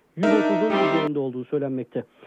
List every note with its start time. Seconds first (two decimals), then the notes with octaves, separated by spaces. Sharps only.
0.23 D4 D#4 A#4 E5
0.70 G3 C4 G4